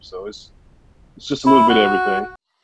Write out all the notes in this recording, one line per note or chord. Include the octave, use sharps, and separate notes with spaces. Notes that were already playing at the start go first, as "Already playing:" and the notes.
E4
F#4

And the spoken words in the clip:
So it's it's just a little bit of everything.